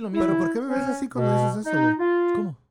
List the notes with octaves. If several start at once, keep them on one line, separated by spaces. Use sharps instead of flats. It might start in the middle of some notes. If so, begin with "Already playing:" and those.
E4
C#4
B2
D#4
F4